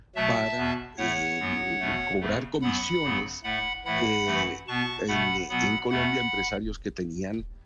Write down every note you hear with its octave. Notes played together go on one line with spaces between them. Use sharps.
B2 F#3 A3 E5 A5
E2 B2 B3
A2 A3 C#5 F#5
F#2 F#3 B3
E2 B2 A3
E2 C#3 A3
F#2 F#3 B3 F#5 B5
F#2 C#3 F#3 B3
A2 A3 F#5 B5
A2 E3 A3 F#5 B5
F#2 E3 A3
B2 B3 A5 C#6
B2 A3 F#5 B5
B2 F#3 B3 F#5 B5
E2 B2 A3 F#5 B5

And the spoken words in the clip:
para eh, cobrar comisiones eh, en, en Colombia empresarios que tenían